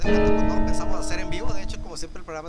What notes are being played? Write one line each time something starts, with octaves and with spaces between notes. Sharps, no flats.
A3 D#4 G#4 D5 G#5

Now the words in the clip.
de cuentas pues no lo pensamos hacer en vivo. De hecho, como siempre el programa